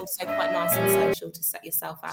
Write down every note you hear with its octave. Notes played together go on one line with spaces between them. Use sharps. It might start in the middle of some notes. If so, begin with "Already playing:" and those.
D4 D#5 E5
A#2 G3 C#4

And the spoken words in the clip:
also quite nice and social to set yourself out.